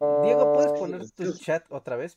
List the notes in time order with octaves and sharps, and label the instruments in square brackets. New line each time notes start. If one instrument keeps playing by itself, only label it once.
[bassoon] D3